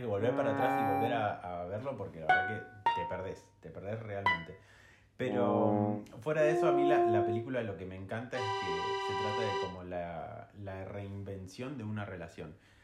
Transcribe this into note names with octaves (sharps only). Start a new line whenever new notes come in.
C#3
G5
F#5
A#5
B5
G#2
F4
G4 B5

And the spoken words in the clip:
que volver para atrás y volver a, a verlo porque la verdad que te perdés, te perdés realmente. Pero mm, fuera de eso, a mí la, la película lo que me encanta es que se trata de como la, la reinvención de una relación.